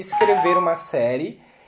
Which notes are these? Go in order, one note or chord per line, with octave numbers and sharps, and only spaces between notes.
G#5
A#5
F#5
A5
C#6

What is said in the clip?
escrever uma série